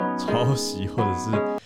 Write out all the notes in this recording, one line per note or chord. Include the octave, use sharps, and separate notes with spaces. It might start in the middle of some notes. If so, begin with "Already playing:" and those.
Already playing: F#3 B3 C#4 D#4
D#3 G#3
F#3 B3
G#3 C#4